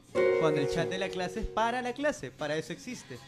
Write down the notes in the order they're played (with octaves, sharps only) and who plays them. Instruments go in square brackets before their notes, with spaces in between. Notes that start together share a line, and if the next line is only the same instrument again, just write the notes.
[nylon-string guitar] F#4 A#4 C5 C#5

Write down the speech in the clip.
Cuando el chat de la clase es para la clase, para eso existe.